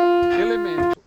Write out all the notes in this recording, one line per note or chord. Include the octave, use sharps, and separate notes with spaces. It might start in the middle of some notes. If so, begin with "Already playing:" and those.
Already playing: F4
F4